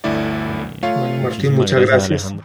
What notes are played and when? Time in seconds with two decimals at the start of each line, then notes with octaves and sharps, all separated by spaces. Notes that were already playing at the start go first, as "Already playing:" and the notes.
0.04 G1 D2 A3 E4 D5
0.83 A3 F4 C#5 F5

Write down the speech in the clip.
Eh, bueno, Martín, muchas gracias.